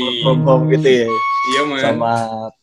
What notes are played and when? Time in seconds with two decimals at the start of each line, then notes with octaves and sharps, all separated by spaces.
0.21 D#3
1.08 C#6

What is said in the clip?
From home gitu ya. Iya, man. Sama